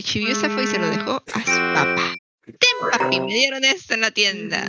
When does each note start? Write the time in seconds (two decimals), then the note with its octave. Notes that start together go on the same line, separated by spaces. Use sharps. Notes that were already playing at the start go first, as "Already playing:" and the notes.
0.23 G#3 A3
1.47 F2 C4 F#4 G4 D7
2.65 B4
3.00 C3 A#5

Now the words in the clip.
Chibiusa fue y se lo dejó a su papá. Ten papi, me dieron esto en la tienda.